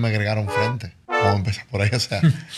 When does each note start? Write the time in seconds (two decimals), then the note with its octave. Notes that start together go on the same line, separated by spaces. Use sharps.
0.47 D4 G#4 B4
1.09 B3 F4 A4 D5